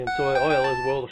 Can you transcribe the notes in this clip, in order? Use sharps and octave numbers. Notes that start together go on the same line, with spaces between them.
F#5
G5
G5
A5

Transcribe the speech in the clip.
in soy oil is well